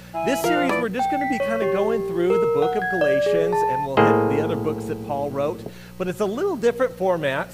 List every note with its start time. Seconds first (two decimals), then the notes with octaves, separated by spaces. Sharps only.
0.14 E4 G#5
0.28 B5
0.44 F3 A#4 F5
0.56 C4
0.69 E3 B3 D5
0.99 G5
1.21 B6
1.40 C#5
1.62 G4
2.30 A#4
2.62 F#5
2.82 G#6
3.01 D5
3.26 G#4
3.53 A5
3.97 A2 A#3 G#4 C5 D#5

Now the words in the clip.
this series, we're just going to be kind of going through the book of Galatians, and we'll hit the other books that Paul wrote. But it's a little different format.